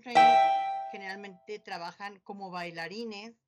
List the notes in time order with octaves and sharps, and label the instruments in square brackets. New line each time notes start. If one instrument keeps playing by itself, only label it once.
[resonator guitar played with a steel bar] E5 G5